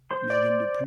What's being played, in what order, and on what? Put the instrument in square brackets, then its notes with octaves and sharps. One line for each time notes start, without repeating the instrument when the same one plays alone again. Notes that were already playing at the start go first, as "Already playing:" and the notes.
[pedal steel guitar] C5 C6
[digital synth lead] D5